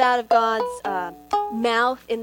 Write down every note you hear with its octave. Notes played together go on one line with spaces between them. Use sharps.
F#5
F5
B4
D3
G#4